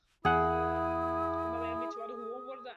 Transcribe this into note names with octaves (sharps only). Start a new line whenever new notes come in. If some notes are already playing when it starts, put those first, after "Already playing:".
E2 E4 G#4 F#5 D#6 F#6